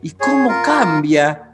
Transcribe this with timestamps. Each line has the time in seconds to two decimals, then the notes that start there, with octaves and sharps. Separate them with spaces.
0.20 G#4 C#5
0.48 F4 A#4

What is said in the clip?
¿Y cómo cambia?